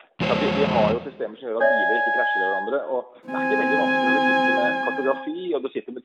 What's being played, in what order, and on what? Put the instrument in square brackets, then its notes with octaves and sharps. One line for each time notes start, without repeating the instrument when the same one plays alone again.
[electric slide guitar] E2 F#3 G#3 C5 C#5
[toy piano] C#5 D5 E5 [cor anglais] G#5
[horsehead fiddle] C4 G#5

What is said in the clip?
vi, vi, har jo systemer som gjør at biler ikke krasjer i hverandre. og Det er ikke veldig vanskelig når du sitter med kartografi og du sitter med